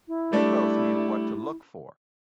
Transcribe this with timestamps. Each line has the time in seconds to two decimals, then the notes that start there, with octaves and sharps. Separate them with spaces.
0.08 E4
0.32 G3 A3 D4